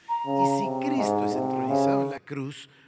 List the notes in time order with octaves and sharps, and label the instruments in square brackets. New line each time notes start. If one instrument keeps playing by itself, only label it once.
[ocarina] A#5
[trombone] C#3
C3
G#2
C3
C#3